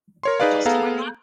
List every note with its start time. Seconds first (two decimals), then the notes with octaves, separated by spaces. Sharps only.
0.23 A#4 C#5 C6
0.40 D#4 G#4 B4 D5 F5
0.65 B3 G#4 A4 F5 A#5